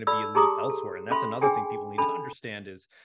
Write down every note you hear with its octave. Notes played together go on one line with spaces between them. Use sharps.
D#4 A4 D5 B5 E6
D#4 G4 G#4 A#5 C6 D#6
A4
C#4 A4 E5 B5 C6
D4 G#4 G5 G#5
C#4 D4 A4 B5